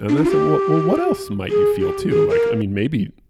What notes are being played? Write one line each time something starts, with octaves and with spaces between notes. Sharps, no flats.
D4
D#4
F4
G4
G#4
G4
G#4
A#4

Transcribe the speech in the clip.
And I said, well, well, what else might you feel too? Like, I mean, maybe,